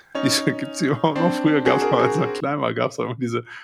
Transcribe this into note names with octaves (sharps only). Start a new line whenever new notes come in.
C#4 D#4
C4 D4
F#4 G#4
G#4 A#4
F#4 G#4